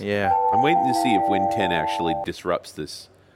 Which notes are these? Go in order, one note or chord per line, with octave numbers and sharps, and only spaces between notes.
G5
B4 A5
G5
G5
E4 F5
F5
G5
D5 F5
G5
E4 A5
A5
D5 G5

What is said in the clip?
Yeah. I'm waiting to see if Win 10 actually disrupts this